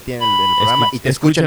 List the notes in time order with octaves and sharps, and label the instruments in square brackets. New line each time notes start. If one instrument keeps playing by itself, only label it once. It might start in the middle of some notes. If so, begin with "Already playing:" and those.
[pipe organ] B5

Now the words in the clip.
ti en el, programa Escuch- y te escuchen